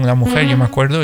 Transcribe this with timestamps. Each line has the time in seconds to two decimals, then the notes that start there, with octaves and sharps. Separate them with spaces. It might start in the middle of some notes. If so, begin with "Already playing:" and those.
0.25 B3
0.41 C#4